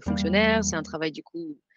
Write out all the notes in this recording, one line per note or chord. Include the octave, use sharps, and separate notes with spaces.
E2 G3 A#3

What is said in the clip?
fonctionnaire, c'est un travail du coup,